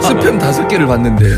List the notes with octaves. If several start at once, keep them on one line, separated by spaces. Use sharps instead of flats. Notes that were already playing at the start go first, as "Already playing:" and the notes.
Already playing: F1 F2 E3 G3 A#4
A4
G4
A#4
A4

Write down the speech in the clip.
스팸 다섯 개를 봤는데.